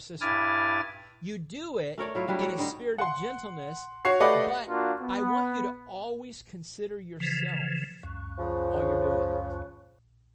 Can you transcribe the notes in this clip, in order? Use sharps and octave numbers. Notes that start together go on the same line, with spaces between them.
G2 E4 G#5 D6 F6 A6
A3 A#4 C#5 D5
F#3 E4 F4
F#3 G3 D4 E4
F#4 A4 C#5 D5
D3 G3 D#4
F#5 C6
F#4 C#5 C7
A3 G4 B4 D5 D#5 F#5
A#3 D4 F4 F#4
B3
C#3 E3 F3
C#2 F#2
C#3 F3